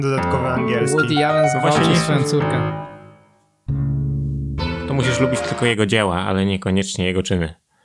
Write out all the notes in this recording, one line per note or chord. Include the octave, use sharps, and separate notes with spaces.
F2
E1
A3
F#4
F6
F#5
D#5
F#5
A1
D3
G#1
C#2 A2 C#3
E2 B2 A4 B4
B3 A#4 D5
A#2 G3 F4